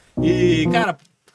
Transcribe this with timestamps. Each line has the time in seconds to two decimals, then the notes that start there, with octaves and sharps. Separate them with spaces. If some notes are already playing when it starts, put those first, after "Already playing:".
0.17 B1 B2 F#3
0.65 F3 B3